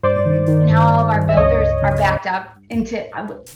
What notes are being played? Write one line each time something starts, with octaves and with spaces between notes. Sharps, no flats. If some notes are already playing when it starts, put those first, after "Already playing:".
G2 C5 D5
D#3
D#3
G2
G2
G2
E5
C#2 C#5 D#5
C#2
C#3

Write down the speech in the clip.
Mhm. Now all of our builders are backed up into uh,